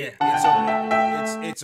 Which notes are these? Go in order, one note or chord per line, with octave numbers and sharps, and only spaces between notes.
D3 F#5 A5
G5
F#5 A5
A3
E5 G5
A3
E5 G5
A3